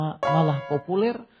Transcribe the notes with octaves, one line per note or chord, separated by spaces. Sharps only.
C#5 F5 B5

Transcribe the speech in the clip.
malah populer